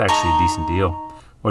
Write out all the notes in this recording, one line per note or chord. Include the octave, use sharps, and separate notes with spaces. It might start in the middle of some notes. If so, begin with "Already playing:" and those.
D#4 A5 A#5 C#6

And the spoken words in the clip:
actually a decent deal. What